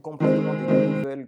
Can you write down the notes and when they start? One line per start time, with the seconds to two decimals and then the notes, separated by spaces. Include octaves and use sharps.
0.20 D#3 G#3 C4
0.68 D#3 G#3 C4